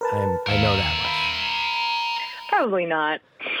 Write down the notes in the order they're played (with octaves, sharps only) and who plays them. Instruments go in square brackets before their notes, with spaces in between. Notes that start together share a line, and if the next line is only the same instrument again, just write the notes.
[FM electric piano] A#4 B4 A5
[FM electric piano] D#2 F5 C#7 [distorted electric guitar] A#4 E5
[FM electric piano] B5